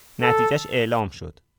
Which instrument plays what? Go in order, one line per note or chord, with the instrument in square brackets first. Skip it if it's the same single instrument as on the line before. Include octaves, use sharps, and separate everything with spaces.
[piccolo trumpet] A4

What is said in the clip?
نتیجهش اعلام شد.